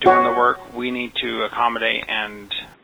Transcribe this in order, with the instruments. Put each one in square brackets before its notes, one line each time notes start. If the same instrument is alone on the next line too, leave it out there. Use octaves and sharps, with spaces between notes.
[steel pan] F#4 C#5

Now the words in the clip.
doing the work, we need to accommodate and